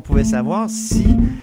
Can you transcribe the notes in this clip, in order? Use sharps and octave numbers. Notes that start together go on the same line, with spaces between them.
A3
A3
A#3
C4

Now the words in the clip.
pouvait savoir si